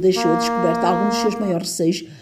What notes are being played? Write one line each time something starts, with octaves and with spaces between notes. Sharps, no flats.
A#3